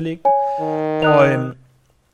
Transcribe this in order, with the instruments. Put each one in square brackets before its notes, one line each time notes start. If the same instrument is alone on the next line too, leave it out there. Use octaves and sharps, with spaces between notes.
[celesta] C#5 G#5
[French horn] D#3
[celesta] D#6 F#6 F7